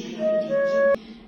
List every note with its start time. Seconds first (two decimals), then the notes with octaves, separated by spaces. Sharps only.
0.19 D#5
0.48 C#5